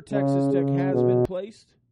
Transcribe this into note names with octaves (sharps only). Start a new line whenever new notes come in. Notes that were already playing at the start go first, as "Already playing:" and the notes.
C#3
C#3
B2